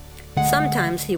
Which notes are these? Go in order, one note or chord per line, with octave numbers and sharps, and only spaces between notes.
D3 G#3 A3 F#5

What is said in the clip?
Sometimes he